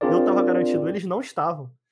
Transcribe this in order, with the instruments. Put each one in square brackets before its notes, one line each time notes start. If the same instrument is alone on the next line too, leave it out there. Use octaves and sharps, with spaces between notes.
[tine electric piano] C4 D4 F4 G#4 A#4 D5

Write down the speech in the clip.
Eu tava garantido. Eles não estavam.